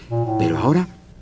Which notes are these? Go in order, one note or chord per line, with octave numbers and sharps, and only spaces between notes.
A#2
A2